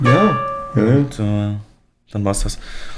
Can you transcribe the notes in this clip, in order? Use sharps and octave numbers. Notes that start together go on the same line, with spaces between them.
C#5 D5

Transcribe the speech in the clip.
Ja. ja. Und äh, dann war's das.